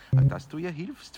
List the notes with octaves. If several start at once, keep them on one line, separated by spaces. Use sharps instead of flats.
C3
C#3